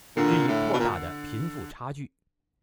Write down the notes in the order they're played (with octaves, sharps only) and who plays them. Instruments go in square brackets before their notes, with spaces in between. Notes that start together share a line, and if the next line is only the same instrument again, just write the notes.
[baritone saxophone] A#2 [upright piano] D3
[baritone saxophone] A2
B2
A#2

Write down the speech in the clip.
日益扩大的贫富差距，